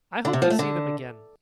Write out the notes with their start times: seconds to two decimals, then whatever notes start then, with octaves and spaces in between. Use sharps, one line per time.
0.25 D3
0.33 C3
0.42 F3
0.50 A3
0.59 D3